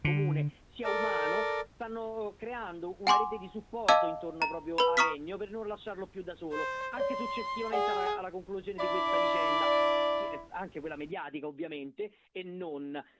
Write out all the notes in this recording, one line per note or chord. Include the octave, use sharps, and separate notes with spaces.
D3
A4 A#4 D5
F#5 G#5 C6 D6
D#5 F5 A5 D6 E6 G#6
A#5
B4 B5
A#5 C#6 D#6 F6 B6
C5
C#5 D5 C6
G#4 D5 F#5
D4 E4 D5